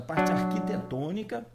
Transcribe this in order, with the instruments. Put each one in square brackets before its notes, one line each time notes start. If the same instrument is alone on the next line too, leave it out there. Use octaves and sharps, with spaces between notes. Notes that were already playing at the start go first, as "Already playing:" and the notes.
[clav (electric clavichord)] F#3 D4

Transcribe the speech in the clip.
parte arquitetônica